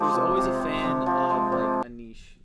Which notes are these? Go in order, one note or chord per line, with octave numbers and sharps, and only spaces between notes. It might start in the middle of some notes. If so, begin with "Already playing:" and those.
Already playing: F3 G#3 G4
C3
C3
C3
C3
F3
G#3
C3